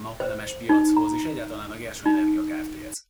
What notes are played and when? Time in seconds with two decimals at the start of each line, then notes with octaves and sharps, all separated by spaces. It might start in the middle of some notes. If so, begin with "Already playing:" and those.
0.20 C5
0.69 D#4
0.97 A#5
2.06 D#4